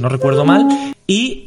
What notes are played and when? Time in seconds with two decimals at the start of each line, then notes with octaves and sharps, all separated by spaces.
0.21 C5
0.32 A4
0.44 C#4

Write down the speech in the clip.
no recuerdo mal. Y